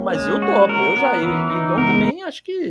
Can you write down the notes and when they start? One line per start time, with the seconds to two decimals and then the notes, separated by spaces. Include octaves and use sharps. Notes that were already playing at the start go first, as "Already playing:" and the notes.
Already playing: A#3 C#4
0.15 G#3
0.42 F#4
0.69 A#4
0.96 B3
1.22 E3
1.50 D#4
1.77 G#3 B3 A#4
1.94 G#3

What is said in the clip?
Mas eu topo, eu já. Igão também acho que.